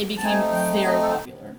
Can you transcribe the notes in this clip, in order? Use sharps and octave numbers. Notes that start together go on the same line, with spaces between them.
A5
A3 C4 D#4 G#5
G5
D#5
A4